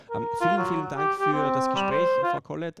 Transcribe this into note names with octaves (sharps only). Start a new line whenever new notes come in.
A#4
F4
F#3
G4
G4
C4
G3
C5
F4